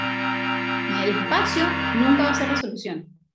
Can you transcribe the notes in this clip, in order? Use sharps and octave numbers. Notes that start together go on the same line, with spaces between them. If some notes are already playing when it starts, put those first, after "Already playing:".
Already playing: A#2 G3 C4 A#5
F2 D#3 G3 C4 A#5
A#5